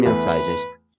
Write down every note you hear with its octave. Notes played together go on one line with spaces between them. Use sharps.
E2 E3 A3 B4